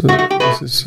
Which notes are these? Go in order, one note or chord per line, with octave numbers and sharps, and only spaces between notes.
D3 F#4
A3
F#4
G4
B2 A3 B4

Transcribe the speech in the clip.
äh, das ist